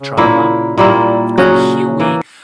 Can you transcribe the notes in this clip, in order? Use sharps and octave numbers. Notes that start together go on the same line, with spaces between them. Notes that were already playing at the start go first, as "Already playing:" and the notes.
Already playing: C#3 C#4
A#2 A#3 E4
A#2 G3 A#3 E4
C#3 F#3 C#4 F#4
E3 A#3